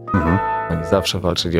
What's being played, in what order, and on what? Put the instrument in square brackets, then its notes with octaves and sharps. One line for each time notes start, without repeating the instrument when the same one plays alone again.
[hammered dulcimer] D#5
B4
E5
A4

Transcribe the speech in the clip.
Mhm. Oni zawsze walczyli.